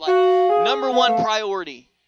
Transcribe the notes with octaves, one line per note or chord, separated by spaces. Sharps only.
F#4 F5
G#4
B3 F5
A3